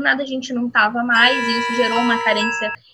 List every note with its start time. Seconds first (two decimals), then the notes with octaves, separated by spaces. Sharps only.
1.15 A#4 B5 G#6 A6 E7
1.92 A#5 E6
2.37 G#6 E7 F7